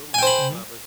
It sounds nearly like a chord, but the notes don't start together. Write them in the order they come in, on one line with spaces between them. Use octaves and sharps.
G#5 G5 C5 B5